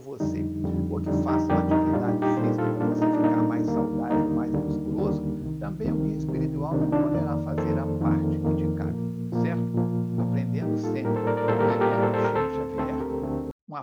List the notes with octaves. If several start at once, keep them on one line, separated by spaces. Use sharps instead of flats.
F2 D3 G3 D#4
F2 D3 G3
F2 D3 G3 D#4
D#4 G4
F2 D3 G3 G4 A#4
D#4
A#2 G3 A#3 D4 F4
D#4 G4
D#4 G4
A#2 G3 A#3 A4 C5
F4 A4
A#2 G3 A#3 D4 F4
D#4
D#4
D4
A#2 G3 A#3 D#4
D#2 D3 G3 A#3
D#2 D3 G3 A#3 D#4
D#2 D3 G3 A#3
D#2 D3 G3 A#3
C2 C3 D#3
C2 C3 D#3
C2 C3 D#3
C2 C3 D#3 D4
D#4
D4 F4
F2 D#3 A#3 A#4 D5
F2 D#3 A#3 A4 C5
F2 D#3 A#3
F2 D#3 A#3
A#2 F3 A#3
A#2 F3 A#3
A#2 F3 A#3
A#2 F3 A#3
A2 G3 A#3 D#4 G4
F4 A4
A2 G3 A#3 G4 A#4
A4 C5
A#4 D5
A#4 D5
A2 G3 A#3 A4 C5
G4 A#4
F4 A4
G4 A#4
A2 G3 A#3 A#4 D5
A4 C5
A4 C5
G4 A#4
D2 D3 A3 C4 A4 C5
D2 D3 A3 C4 A4 C5
G4 A#4
D2 D3 A3 C4